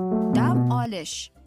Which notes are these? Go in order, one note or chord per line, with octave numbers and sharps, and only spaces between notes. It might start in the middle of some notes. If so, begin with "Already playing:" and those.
Already playing: F#3
A3
B2
B2